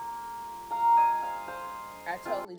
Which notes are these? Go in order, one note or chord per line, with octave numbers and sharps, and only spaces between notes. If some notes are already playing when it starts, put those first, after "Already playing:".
Already playing: A#3 F4
F5 A#5
D#5 G#5
C5 F5
C5 F5
G#3 C4 F4